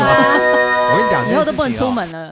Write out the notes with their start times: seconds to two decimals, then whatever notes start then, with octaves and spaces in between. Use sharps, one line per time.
0.05 B2 D#5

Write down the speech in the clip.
啊，我跟你讲，以后都不能这件事情哦出门了。